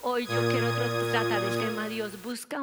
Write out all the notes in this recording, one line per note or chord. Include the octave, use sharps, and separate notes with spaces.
A#2 D#6 G#6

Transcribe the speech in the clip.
hoy yo quiero tratar el tema Dios busca